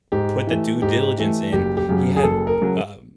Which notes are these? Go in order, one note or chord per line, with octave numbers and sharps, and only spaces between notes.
G#2 G4
E3 A3
G#2 G4
E3 A3
F#1 G4
G4
F#2 C#3 F#3
G#4
F#1 A4
A#4
C#3 F#3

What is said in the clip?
put the due diligence in. He had uh,